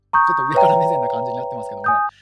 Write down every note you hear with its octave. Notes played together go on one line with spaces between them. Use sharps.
A#5 C#6 D#6 G6
B4 C#5 E5 G5 A#5
G#5 D#6 G6